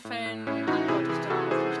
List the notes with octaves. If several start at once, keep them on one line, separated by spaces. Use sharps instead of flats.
A2
A2
A2 C#4 E4
E3 D#4 F#4
C3 E4 G#4
E3 E4 G#4
C3 F#4 A4
E3 G#4 C5